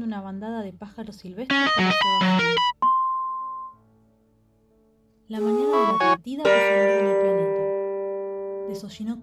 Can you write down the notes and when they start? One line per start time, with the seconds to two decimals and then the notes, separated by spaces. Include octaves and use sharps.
1.51 C#4
1.67 D#5
1.79 F#3
1.91 D#5
2.02 B5
2.21 F#3
2.39 A#4
2.58 B5
2.82 C6
5.37 G#4
5.73 E4 C#6
5.87 A3
6.00 E4 F#4 C#5 G#5
6.45 G3 A#4